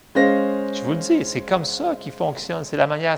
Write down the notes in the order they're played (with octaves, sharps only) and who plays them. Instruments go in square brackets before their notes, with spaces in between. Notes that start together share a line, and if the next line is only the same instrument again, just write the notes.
[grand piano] G#3 C#4 C5 F5 A#6